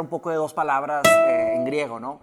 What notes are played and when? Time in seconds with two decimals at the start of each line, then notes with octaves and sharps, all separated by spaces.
1.04 E4 E5